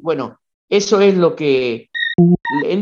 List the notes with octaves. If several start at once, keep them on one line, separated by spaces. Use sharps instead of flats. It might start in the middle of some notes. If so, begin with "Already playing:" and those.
A#6
F3
A#5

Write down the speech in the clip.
Bueno, eso es lo que, en